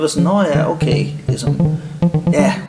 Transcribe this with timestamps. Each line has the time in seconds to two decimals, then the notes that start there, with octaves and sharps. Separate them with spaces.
0.18 F3
0.55 D#3
0.82 D#3
0.92 D3
1.28 C3
1.47 D3
1.60 F3
1.65 D#3
2.02 F3
2.14 D#3
2.27 F3
2.39 G3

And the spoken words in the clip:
Var sådan, nå ja, okay, ligesom. Ja,